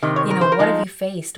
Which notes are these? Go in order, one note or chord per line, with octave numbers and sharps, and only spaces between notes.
C3 D#3
C#5
A#4
C5
A#4
F3 G#3 D#4